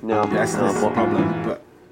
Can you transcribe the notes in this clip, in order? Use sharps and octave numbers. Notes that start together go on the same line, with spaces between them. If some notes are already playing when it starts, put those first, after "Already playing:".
G#2 G#4
E3 F#4
G4
A#1
F#4
A#1
G#2 F4
E3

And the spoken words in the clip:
No, that's, no, that's the problem. But